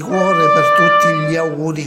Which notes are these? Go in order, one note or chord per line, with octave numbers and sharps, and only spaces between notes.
D5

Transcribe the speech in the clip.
cuore per tutti gli auguri